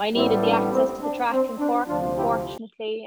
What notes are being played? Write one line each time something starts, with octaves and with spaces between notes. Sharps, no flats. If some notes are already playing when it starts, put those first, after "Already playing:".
A1 A2 G3 B3 C4 E4
D4
C4
D4
C4
D4
D2 C3 F3 D4 F4
E4 G4